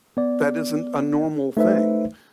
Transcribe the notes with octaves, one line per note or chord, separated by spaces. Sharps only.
B3 D5
A3 D#4 B4 C5 E5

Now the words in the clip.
That isn't a normal thing,